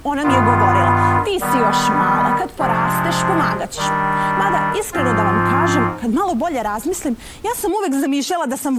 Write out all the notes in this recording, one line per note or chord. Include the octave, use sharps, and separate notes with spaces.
G2 D#3 B3 F4
D#3 G3 B3
C3 F3 G#3 D4
D#3 G3 D4
G#2 F3 C4 F4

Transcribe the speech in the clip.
ona mi je govorila, ti si još mala, kad porasteš, pomagaćeš mi. Mada, iskreno da vam kažem, kad malo bolje razmislim, ja sam uvek zamišljala da sam